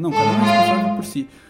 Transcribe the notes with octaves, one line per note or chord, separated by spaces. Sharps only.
A2 G#3 A4
F4